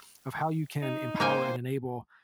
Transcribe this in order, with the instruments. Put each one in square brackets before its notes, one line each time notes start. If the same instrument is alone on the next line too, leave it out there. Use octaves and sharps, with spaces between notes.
[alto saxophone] D#4
[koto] A#3 G5 G#5 [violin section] C5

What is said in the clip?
of how you can empower and enable